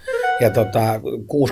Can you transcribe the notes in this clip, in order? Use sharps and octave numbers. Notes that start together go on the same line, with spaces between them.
C5
A#4
B4
F#5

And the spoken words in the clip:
ja tota, 60-70